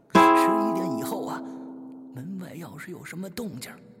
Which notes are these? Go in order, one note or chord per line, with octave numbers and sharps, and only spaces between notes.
C4 E4 G#4